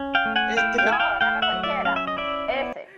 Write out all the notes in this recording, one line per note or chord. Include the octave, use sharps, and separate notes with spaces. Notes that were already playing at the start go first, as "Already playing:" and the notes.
Already playing: C#4
F5 G5
A3
F#5 G#5
E4 F5 G5
F5 G5
E4 G#5
F5 G5
A3 F5 G5
E5 F#5
F#3
D5 E5
C#4 F5
E5
D#5
E4 D5 E5
B3